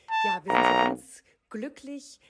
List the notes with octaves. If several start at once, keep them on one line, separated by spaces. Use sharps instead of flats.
A5
B1 A#5